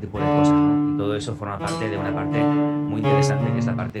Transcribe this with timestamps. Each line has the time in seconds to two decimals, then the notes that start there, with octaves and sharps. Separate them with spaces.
0.15 D3
1.60 E3
1.96 D3
2.31 D3
3.03 C#3
3.39 A#2